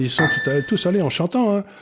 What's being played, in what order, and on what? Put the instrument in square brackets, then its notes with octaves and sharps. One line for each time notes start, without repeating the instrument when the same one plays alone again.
[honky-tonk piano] A6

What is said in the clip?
Ils sont tout tous allés en chantant, hein,